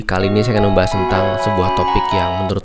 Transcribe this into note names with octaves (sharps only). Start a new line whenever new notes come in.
B3 F#4 D#5 F#5
E5 G#5
B3 F#4 G#5 B5
F#5
C#5 E5
G#5 B5
C#4 F#4 G#5 B5
B5
F#5 A#5
E5 G#5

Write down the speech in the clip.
kali ini saya akan membahas tentang sebuah topik yang menurut